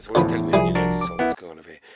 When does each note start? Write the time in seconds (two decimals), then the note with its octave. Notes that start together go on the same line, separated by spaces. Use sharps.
0.15 E2 A2 D3 F3 B3
0.53 C2 E3 F3 G3 G#4
0.75 D4 F#4 A#4
1.01 D6
1.19 B3 E4 F#5